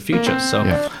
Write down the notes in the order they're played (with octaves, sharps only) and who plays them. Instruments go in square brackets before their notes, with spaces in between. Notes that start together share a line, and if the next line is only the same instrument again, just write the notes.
[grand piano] A#3
C4
D4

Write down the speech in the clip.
future. So Yeah.